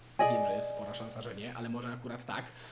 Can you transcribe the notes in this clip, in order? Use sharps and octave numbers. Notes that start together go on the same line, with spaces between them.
G#4 D5 D#5 G#5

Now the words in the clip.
wiem, że jest spora szansa, że nie, ale może akurat tak,